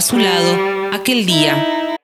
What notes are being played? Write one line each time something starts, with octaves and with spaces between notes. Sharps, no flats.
G3
D#4 E4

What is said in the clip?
su lado aquel día,